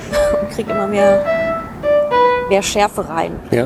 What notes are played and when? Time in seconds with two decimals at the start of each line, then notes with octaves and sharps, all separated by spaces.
0.11 D5
0.68 E5
0.97 D5
1.25 E5
1.83 D5
2.12 B4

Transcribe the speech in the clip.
und kriege immer mehr, mehr Schärfe rein, Ja.